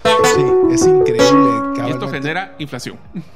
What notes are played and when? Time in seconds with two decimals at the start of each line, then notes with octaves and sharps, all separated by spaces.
0.05 A3 B4
0.19 B3 A4
0.34 F#4
0.48 F#4
0.63 E4
0.81 F#4
1.01 A4
1.19 C#4 B4